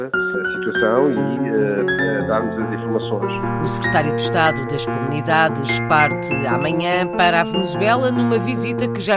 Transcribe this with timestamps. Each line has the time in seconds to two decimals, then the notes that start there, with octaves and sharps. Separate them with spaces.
0.13 F#3 F6
0.34 F#3
0.45 F#6
0.54 F#3
0.75 F#3 G6
0.96 F#3
1.16 C#3
1.37 C#3
1.57 C#3
1.78 F#3
1.88 G#6
1.99 C#3 A6
2.19 F2
2.40 A3
2.61 A#2
2.81 A#3
3.02 A#2
3.22 G3
3.43 A#2
3.63 G3
3.84 A#2 A#6
4.04 A#3
4.25 A#2
4.45 A#2 B6
4.66 A#3
4.87 A#2
5.07 A#2
5.28 A3
5.48 A#2
5.69 A#2 C7
5.89 A#2
6.00 C7
6.11 F3
6.31 A#2 E7
6.51 F3
6.61 E7
6.72 F3
6.92 F3 E7
7.13 A3
7.23 F7
7.33 A3
7.54 F3 F7
7.74 A#2
7.95 A#2
8.16 A#2
8.36 A#2
8.56 A#3
8.78 A#2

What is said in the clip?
a situação e uh, a dar-nos as informações. O secretário de Estado das Comunidades parte amanhã para a Venezuela numa visita que já